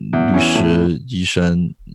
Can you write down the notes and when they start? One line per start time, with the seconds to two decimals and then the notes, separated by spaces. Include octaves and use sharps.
0.13 E2
0.34 E3 C#4
0.55 A2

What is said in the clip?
律师、医生，